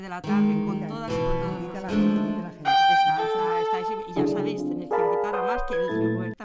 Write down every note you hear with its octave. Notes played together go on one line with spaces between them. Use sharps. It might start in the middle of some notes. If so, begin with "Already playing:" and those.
D#3 G#3
B2 E3
F#3
F3 G#3 A3 D4
G5
A4
C#3 F#3 D4 E4 G#4 A4
C4 D4 F4
G#4 A#4 D5 F5 A5 B5
B4 C#5 F#5 C6 D#6 G6
B4 G#6
A#2 F#3 A3 E4 A4 A6